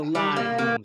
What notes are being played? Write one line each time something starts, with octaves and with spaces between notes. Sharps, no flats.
G3
A#3
A#3